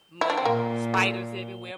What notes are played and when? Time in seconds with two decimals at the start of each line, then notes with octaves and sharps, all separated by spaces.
0.21 E4
0.30 D4
0.38 C4
0.45 A#2 A#3
0.94 A3